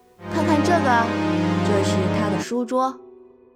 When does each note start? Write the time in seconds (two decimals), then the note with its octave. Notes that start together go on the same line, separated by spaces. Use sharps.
0.17 G2 F3 G#3 D#4
1.96 D3 G#3 D#4